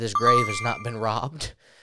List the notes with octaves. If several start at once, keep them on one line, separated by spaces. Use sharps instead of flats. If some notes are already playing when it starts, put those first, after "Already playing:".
D6
D6
C7
D7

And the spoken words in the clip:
his grave has not been robbed,